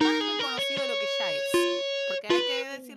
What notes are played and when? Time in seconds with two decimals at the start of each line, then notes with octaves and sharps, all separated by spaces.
0.01 D#4 A#4
0.20 G#4
0.39 A#4
0.59 C#5
0.77 C#5
1.54 F4
2.30 F4 B4